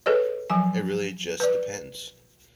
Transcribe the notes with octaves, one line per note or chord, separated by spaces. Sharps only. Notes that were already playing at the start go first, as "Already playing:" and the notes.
G#4 A4 B4 C#5 D#5
F3 F#3 G#5
B4 D5